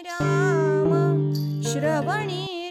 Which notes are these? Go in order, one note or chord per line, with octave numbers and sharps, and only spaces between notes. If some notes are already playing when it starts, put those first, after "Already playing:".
D3 G3
E3
D3
A#3
A#3
G3
E3